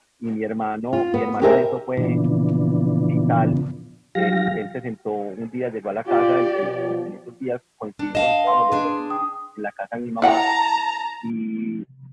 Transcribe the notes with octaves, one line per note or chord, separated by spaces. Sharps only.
F4
B3
G4 G#4 A#4 C5 E5
A#2 C#3 E3 F3 B3 D4
F3 F#3 G4 F5 A#6
F4 G4 D5
B2 F3
D4
D#5 F5 A5 E7
B4 C6
D4 G#4
G5 D#6
E4 F#5 G5 A5 A#5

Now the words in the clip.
y mi hermano, mi hermano en eso fue vital. Él, él se sentó un día, llegó a la casa, en esos días coincidimos, estábamos los dos en, la casa de mi mamá y,